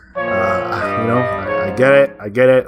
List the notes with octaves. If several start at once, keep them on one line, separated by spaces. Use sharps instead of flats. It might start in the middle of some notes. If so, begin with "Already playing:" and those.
A#2 F3 C#5
G2 G3 D#5
D#5
G#2 F3 C#5
C#5